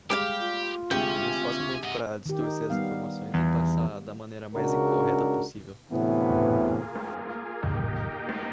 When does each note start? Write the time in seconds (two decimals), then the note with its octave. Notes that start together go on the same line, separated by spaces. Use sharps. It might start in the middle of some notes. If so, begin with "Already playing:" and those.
0.10 G3 G#3 G4 F5 G5 D6
0.41 F4
0.91 D2 C3 G#3 C#4 G5
1.83 G#2 D#5 F#5
2.26 D#3 G4
2.39 D#4
2.70 G3 B3 F5
3.34 E2
4.55 C#2 C#3 G#3 D4 F#4 A#4
5.90 D2 A2 C3 E3 B3